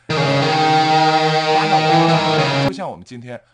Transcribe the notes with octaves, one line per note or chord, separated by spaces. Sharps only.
D#3
C#3
D#3
E3
E3
D#3
C#3